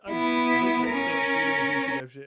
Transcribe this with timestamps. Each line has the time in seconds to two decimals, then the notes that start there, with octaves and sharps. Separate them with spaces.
0.10 B3 E4
0.88 C#4 A#4